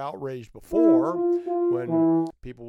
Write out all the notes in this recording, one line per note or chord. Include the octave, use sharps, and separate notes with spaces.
E4
F4
F4
E3